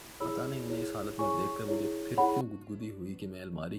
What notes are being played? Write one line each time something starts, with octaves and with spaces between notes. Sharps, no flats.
E4 G#4 C#5 B5 E6
E4 G#4 C#5
E4 G#4 C#5 G#5 C#6
E4 G#4 C#5
E4 G#4 C#5 F#5 B5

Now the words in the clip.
पता नहीं उन्हें इस हालत में देखकर मुझे फिर क्यों गुदगुदी हुई कि मैं अलमारी